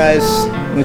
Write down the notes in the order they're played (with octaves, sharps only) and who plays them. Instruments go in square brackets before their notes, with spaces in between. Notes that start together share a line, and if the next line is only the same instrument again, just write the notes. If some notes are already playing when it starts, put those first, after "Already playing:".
Already playing: [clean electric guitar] A2 F#3 A#3
[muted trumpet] A4
[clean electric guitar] C#3 F3 A3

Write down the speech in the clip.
eyes. Let me